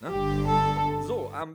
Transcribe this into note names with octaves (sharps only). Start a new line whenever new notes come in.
G1 G2 D3 G4
A4